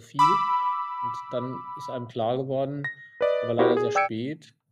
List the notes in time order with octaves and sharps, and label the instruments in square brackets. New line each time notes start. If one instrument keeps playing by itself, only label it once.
[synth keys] B5 D6 E6
[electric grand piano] A#6
B4 D5 D#5
B3 E4 F#4 G4 A#4 C5
G#4
D5 G5 E6 G#6 C#7 D7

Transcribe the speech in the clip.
viel. Und dann ist einem klar geworden, aber leider sehr spät,